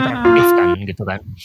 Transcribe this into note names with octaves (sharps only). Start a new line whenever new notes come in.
F4